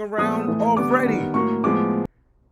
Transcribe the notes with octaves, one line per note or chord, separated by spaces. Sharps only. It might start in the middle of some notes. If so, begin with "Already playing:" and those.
A#2 F3 G#3 B3 D#6
A2 E3 A3
D3 G3 B3 D6
D#3 G3 B3
A2 F#3 A#3 C#6
A2 F3 G#3 B3 D6